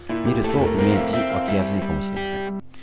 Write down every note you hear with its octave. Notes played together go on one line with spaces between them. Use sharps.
A#2 E4
G4
A3 A4
A#4
C4 A#4
F5
E5
C4 E5
F5
G3 E5
G3
G4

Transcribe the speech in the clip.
見るとイメージ湧きやすいかもしれません。